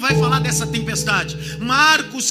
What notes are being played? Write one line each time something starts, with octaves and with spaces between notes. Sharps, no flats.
C#2 D#3 A4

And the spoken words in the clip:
vai falar dessa tempestade. Marcos,